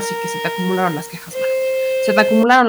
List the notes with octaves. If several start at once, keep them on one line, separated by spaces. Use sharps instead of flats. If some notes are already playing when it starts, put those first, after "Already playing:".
Already playing: A#4
C5